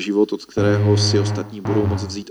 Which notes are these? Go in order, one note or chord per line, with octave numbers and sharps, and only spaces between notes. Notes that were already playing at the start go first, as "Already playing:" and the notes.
G#2
A2
F#2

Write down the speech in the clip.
život, od kterého si ostatní budou moct vzít